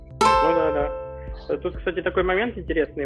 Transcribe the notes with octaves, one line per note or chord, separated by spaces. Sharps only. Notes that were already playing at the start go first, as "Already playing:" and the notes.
A4 C5